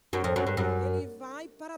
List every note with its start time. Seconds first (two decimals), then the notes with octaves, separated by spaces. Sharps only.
0.13 F#2
0.24 F2
0.36 F#2
0.47 G2
0.57 F#2